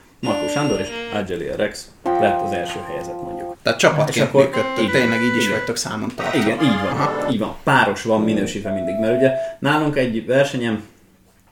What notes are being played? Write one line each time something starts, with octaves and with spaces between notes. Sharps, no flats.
D4 F7
A#3
F3 G5
C4
B4
E5 F#5 G5 A#5 D#6
G#4 D5 F5 C6
G#2 B2 D3 G3 D4 A4
A#1
E5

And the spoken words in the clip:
Markó Sándor és Argelia Rex lett az első helyezett mondjuk. Tehát csapatként akkor- működtök, igen, tényleg így is igen. vagytok számon tartva. Igen, így van. Aha. Így van. Páros van minősítve mindig, mert ugye nálunk egy versenyem